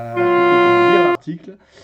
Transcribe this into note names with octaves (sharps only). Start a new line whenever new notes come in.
B2 F#3 F4